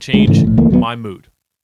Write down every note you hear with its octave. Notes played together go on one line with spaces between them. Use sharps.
D2 G#3
G#2 C#3 E3 A3
A#1 A2
C#2 E3 A3 A#3
D#1 F#3 G3 B3